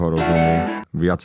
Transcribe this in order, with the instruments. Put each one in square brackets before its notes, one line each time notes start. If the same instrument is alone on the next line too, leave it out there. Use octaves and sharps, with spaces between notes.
[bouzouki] A3 D4 F#4 [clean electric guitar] D#4 F4 A4
[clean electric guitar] G3 B3 F#5
G#3 E4